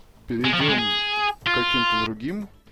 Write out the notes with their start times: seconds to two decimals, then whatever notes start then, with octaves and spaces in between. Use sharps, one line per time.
0.45 G#3
0.53 F3
0.61 D#3
0.69 G#3
0.78 G#4
1.47 F4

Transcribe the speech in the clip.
перейдем к каким-то другим